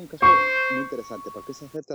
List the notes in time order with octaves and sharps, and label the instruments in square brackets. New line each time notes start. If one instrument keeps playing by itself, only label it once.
[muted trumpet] C5 [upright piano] C#6